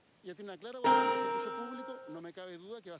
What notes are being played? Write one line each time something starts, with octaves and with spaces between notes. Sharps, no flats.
C4 A#4